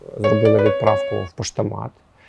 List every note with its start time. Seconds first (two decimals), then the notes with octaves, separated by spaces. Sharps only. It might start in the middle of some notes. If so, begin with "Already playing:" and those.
0.24 C#5
0.45 D5
0.59 B4
0.66 C#5
0.87 C#5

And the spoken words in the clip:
зробили відправку в поштомат.